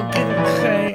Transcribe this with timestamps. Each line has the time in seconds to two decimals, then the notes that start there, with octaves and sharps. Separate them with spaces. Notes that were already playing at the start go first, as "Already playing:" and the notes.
Already playing: A#2
0.09 D5
0.15 E3 C#5
0.30 D5
0.37 E3 B4
0.45 C#5
0.59 D3 D5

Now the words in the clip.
didn't say